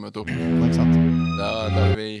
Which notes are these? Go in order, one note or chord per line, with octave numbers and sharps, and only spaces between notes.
E2
D#6
F#2 G4 F5